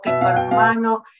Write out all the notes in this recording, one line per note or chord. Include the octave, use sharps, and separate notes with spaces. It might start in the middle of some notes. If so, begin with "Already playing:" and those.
B2 E5
B2 F5
B2 G5
B2 F5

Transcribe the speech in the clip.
que tu hermano